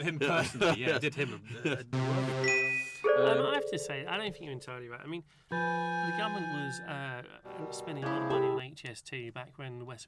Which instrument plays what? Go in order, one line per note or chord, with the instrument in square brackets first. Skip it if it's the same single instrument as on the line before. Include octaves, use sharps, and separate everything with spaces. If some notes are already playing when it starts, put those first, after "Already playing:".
[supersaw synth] C3
[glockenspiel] B6 D#7
[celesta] G#4 A4 C5 D5
[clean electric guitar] F3 B4 [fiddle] G#5 [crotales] G6 A6
[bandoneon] B2 G3
[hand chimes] A#4
[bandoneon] C#3 F3 A#3 [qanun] G#3 E4 [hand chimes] D#6 G6 G#6
[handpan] G4 A4 [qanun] E5 [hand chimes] G5 A5 B5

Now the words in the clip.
him personally, yeah, did him a, a, a world of good. Um, Um, I have to say, I don't think you're entirely right. I mean, the government was uh, spending a lot of money on HS2 back when the West